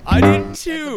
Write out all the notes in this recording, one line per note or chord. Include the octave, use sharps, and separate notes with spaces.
F2
G2